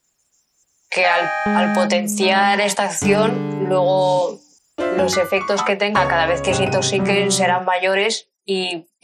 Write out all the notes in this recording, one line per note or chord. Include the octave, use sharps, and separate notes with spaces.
D#5 G5 G#5
G#3
C3 F#3 D#4
G3 A#5
D3 G3 G#4 A4
D4 F4 C5 E5
F#2 G#5
D6 F#6 B6 C7
C#6 C#7
F#5 A5 B5 D#6 E6
C#2 B3 C#5 C#6 D#6
G#2 C3 G4 G5 F#6 E7
D#7
F#3 G3